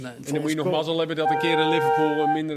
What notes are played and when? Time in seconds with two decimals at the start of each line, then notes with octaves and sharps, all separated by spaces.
1.25 A#4 G5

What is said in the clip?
Nee, en dan moet je nog mazzel hebben dat een keer een Liverpool een minder,